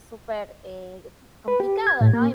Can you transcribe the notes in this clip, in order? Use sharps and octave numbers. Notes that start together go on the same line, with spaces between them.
B4
G4
G#6
A2
A#3